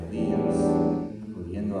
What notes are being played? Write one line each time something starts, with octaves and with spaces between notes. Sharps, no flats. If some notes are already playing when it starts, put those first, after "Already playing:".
E2 F#3 G3 D4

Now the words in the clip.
rodillas, acudiendo